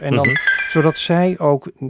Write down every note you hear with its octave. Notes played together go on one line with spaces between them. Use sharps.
B6
G#6
G6
D7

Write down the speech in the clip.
En dan, mm -hmm. zodat zij ook